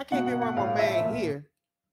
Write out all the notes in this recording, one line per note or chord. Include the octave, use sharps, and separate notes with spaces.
B2 F#5
F#5
F#5
A2 F5
F3 E5
A#2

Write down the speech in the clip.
I can't be around my man here